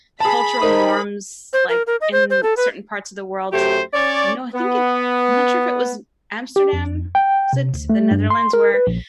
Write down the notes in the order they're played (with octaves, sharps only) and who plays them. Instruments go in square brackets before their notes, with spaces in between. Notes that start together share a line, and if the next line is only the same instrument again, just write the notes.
[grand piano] G#4 A5 [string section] B5 B6
[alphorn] D#4 [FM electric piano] A#4 C5 D#6
[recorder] C5
A#4
A#4
D#5
C5
C5
A4
B4
[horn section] F#2 A3 G4 C5
C#4 C#5 D5
B3
[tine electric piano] G4
F2
G5
C3
D2
A3
G2
C6
A#4
B4
A#1